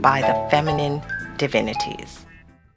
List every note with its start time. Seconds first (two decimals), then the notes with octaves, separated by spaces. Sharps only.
0.22 C#5 E5 G5 A5
0.66 D5 G5 C#6 F7
1.09 G6 G#6
1.75 G#5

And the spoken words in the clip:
by the feminine divinities.